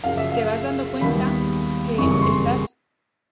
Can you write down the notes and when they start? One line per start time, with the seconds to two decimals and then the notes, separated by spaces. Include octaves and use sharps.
0.04 F#2 C#3 F3 F5
0.17 E5
0.32 F5
1.01 D#2 D#3 G3 B3 B5
1.98 F#1 F2 C#3 E3 G3 C#6
2.11 C#6
2.22 C6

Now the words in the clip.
te vas dando cuenta que estás